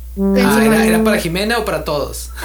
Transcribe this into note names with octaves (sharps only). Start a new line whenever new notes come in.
G3
A3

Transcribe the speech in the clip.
Ah, ¿era, para Jimena o para todos?